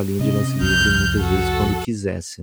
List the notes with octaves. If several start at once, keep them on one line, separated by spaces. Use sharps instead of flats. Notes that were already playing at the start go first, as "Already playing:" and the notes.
C3 C4 C#4 D#5
C2 F2 F6 G6
F#4 A4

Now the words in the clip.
a linha de lance livre muitas vezes quando quisesse,